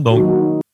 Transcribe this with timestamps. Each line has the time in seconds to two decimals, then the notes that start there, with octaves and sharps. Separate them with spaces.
0.11 F#4
0.15 D#3 F#3 A#3 D#4